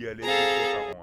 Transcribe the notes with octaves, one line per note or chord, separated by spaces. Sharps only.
C4 G#4 A4 F5 A#5